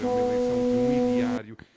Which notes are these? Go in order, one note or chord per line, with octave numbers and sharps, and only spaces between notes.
B3